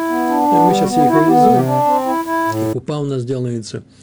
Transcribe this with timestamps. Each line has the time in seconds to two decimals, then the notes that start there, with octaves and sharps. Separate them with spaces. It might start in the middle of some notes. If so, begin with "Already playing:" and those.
Already playing: E4
0.09 B3
0.29 D4
0.48 B3
0.68 G3 G4
0.82 F#4
0.87 B3
0.97 E4
1.08 E4
1.13 F#4
1.27 B3 G4
1.42 A4
1.47 C3
1.56 G4
1.66 D4
1.85 C4
2.06 E4
2.25 E4
2.45 A2